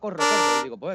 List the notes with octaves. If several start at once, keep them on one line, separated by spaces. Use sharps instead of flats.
D4 A#4